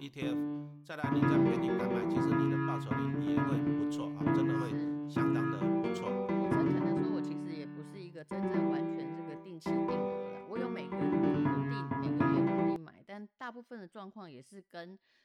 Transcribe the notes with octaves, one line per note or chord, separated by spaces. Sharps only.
D3
C#3
D3
C#3 E3
E3 G3
F#3 A#3
E3 G3
F#3 A#3
G3 B3
F#3 A#3
E3 G3
C#3 E3
C#3 E3
C#3
D3
D3
C#3
D3
D3
D3
C#3 E3
D3
C#3 E3
E3 G3
F#3 A#3
G3 B3
E3 G3
F#3
C#3 E3
D3 F#3
E3 G3
D3 F#3
G3
F#3
E3 G3
E3 G3
G3 B3
F#3 A#3
G3
D3 F#3
E3 G3
D3 F#3
D3
C#3
C#3
D3
C#3 E3
E3 G3
E3 G3
E3 G3